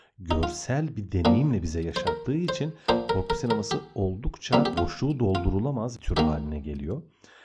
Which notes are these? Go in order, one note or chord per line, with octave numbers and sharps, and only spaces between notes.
D#4
F4
A#2 F3 A#3
C5
A#4
C5
A#2 F3 A#3 C5
A#4
A#4
A#4
G4
C3 G3 A#3 F4
G4
F4
F4
D#3 A#3 G4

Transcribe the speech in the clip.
görsel bir deneyimle bize yaşattığı için korku sineması oldukça boşluğu doldurulamaz tür haline geliyor.